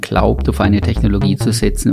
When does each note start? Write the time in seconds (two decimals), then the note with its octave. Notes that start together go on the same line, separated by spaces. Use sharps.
0.17 B1
0.38 C#2
0.64 F#2
0.82 F2
0.96 A#1
1.21 C#3
1.40 A#2
1.62 D1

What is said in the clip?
glaubt, auf eine Technologie zu setzen